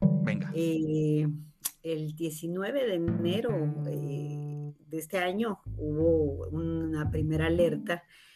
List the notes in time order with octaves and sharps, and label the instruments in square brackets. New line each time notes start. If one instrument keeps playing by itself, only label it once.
[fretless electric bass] D3 E3 F#3 G3
[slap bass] A2 F3 G3
D3
[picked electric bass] G#1
F1
A1 E2 G#2 B3
E1
G#3 A3 C4 D4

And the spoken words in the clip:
Venga. Eh, el 19 de enero eh, de este año hubo una primera alerta